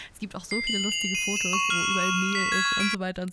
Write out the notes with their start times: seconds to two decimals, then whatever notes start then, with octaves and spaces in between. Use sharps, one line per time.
0.51 C7
0.67 F#7
0.92 F7
1.15 D#7
1.36 E7
1.53 C#6
1.70 F6
2.01 E7
2.35 B6
2.52 G#6
2.65 C#6
2.80 D7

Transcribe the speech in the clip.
Es gibt auch so viele lustige Fotos, wo überall Mehl ist und so weiter und